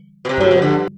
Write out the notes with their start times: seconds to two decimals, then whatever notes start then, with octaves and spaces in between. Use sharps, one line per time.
0.25 B2
0.29 C3
0.40 A2
0.51 B2
0.62 D3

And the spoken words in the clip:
Eh,